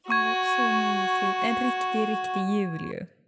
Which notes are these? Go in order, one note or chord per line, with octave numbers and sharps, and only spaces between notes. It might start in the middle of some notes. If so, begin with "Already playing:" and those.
F#4 C#6 G#6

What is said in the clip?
Ja, oh, så mysigt. En riktig, riktig jul ju.